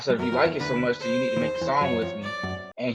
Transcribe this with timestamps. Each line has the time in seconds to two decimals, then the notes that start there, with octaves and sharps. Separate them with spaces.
0.10 G3
0.18 F#2 F#3 A#4
0.32 F2 F3
0.45 E2 E3
0.59 D2 D3 B4
1.00 C5
1.36 E3
1.41 D#2 D#3
1.61 E2 E3
1.81 F#2 F#3 C#5
1.91 F#2 F#3
2.02 F2 F3
2.23 D5
2.43 F#2